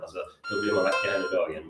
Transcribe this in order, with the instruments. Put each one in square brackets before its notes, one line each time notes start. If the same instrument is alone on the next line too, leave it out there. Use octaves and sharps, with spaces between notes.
[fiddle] F6
[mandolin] C5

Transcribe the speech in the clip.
Altså, da blir man vekke hele dagen.